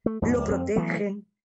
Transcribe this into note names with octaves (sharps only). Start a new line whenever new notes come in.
A3
E2 G#2 B2 F#3
C#2
F2 C4
E3 F#3 A3 B3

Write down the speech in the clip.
lo protegen,